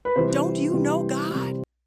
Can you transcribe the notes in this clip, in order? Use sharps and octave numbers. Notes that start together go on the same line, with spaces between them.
B4
C3 E3 G3 C5
C3 E3 G3
C3 E3 G3